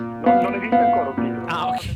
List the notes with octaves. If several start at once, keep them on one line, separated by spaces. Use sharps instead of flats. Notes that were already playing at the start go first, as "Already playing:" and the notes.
Already playing: A#2
B3 F5
B3 F5
A#2
F#5